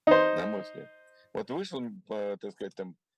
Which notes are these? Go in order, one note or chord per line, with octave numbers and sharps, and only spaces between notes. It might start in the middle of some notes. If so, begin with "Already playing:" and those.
D#4 C5